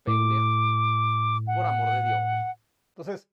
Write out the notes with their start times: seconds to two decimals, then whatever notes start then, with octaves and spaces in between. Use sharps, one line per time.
0.08 A2 D6
1.47 F#5